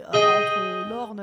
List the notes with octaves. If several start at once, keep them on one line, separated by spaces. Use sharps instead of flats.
G#4 D#5 G5